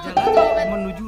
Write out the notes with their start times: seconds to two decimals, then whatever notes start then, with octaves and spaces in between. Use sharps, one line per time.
0.17 G5
0.27 A4
0.37 E5